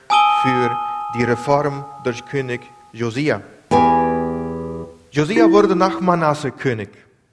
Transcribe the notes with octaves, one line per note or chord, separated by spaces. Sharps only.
G#5 A5 D#6 E6 D#7 G7
E2 G4 B4 G#5
E4